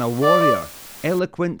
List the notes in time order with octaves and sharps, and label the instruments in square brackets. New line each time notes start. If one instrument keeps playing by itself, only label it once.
[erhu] D5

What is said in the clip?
a warrior, eloquent,